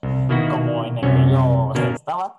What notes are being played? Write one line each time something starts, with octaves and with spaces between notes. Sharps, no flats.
C2
B2 D#3 A#3 E4 F#4
C2 F#2 C3 C#4 C#5
B2 A#3 C#4 D4 A#4